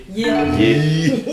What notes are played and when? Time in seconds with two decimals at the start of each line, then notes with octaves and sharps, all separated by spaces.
0.24 D4
0.28 E5
0.31 A#4
0.35 F#5
0.39 A4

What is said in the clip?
Yeah. Yeah.